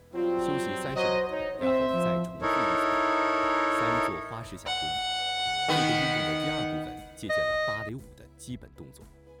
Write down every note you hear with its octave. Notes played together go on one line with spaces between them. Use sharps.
F#3 G3 C4 F4
F#3 C5 D#5
D#4 C#5
C4 C5 E5
F3
D#4 E4 A4 A#4 C#5
F#5
D#3 B3
D#5